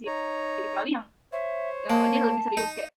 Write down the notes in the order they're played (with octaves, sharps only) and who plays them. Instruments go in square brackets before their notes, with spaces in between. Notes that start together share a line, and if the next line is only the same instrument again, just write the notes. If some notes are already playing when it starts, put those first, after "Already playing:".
[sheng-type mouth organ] D#4 C#5 A#5
[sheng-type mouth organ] C5 C#5 [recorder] E5
[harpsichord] A#3 [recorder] A5
[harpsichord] D#4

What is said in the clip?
sih. Kecuali yang eh, dia lebih serius kayak